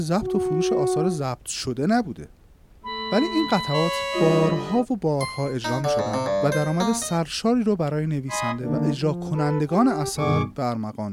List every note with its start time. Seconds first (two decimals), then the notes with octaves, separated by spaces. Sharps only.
0.23 F#4
2.84 A3 B5
3.74 C#5
4.15 D3 G3 F4 D#5
5.21 C6
5.64 D#4
5.84 D3
5.99 G#2
6.14 C3
6.26 G2
6.52 C5
6.80 A#3
7.02 D#5
8.30 D#5 G#5 B5 C6 D#6
8.61 D3 D#3 A#3 D4
8.97 F3
9.34 A4 B4
9.69 G4
10.18 G2 B2 D#3 G#4 C#6 D6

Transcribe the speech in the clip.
ضبط و فروش آثار ضبط شده نبوده. ولی این قطعات بارها و بارها اجرا می شدن و درآمد سرشاری رو برای نویسنده و اجرا کنندگان اثر برمغان